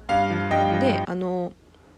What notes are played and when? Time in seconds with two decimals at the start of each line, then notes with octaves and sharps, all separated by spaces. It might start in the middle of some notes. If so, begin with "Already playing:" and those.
0.09 G2 F5
0.30 F3
0.51 G2 D#5 G5
0.72 F3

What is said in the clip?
であの